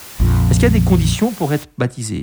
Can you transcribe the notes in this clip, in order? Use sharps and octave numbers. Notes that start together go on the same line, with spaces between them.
A#1 F2